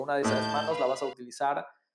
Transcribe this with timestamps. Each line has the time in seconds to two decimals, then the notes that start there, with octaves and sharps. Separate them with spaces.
0.22 D#2 A2 A5 G6
0.71 B4 F5 B5